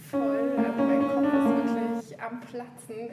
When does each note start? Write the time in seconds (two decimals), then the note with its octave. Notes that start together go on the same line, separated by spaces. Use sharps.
0.13 C#4
0.57 A#3
0.78 C#4
1.01 C#4
1.23 D4
1.33 C#4
1.45 A#3